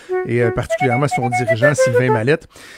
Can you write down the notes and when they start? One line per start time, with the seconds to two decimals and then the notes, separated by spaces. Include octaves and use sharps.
0.09 F#4
0.39 F#4
0.70 E5
0.80 F#5
0.90 F#5
1.11 F#5
1.21 G5
1.32 F#5
1.47 E5
1.62 D5
1.78 C5
1.93 B4
2.08 A4